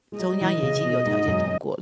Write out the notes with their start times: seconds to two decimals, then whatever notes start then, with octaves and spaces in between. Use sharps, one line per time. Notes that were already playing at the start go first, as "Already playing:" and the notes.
0.12 G#3
0.19 F#3 D#5
0.41 E3
0.62 C#3
0.84 B2
1.06 G#2
1.27 F#2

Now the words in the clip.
中央也已经有条件通过了。